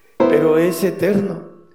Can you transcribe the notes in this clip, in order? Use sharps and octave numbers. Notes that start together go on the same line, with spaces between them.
B3 E4 C5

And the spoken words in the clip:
pero es eterno